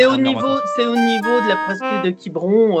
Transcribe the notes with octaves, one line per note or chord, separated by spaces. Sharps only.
D5
G5
D#4 G#6
C4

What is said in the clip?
C'est on au, niveau, c'est au niveau de la presqu'île de Quiberon.